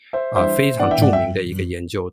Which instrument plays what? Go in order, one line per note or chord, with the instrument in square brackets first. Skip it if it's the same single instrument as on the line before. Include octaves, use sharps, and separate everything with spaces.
[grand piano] C5 E5
E3 G3 D4 C5 E5
E3 B3 D4 D5 F#5
E5 G5
D5 F#5
E5 G5